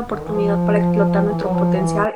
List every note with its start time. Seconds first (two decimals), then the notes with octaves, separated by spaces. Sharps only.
0.11 D3
0.18 D#3
0.26 E3
0.33 F3
1.27 E3
1.42 F#3
1.51 F3
1.75 E3